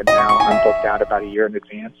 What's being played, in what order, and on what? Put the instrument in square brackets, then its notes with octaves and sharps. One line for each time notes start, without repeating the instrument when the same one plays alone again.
[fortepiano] D#5
C#6
C#6
G#5
E5